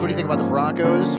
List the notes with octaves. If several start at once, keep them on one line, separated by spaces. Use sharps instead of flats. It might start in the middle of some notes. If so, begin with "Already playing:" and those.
Already playing: G2 D3 G3
G#2 F3 A#3 C#4
D3 F3 A#3 C#4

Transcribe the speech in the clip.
What do you think about the. Broncos?